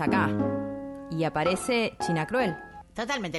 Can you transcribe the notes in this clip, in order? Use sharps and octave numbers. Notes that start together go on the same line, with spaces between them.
G#2
C#4
E6
G#5
G#5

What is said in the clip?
acá. Y aparece China Cruel. Totalmente,